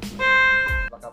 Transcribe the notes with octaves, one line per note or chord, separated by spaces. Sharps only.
C5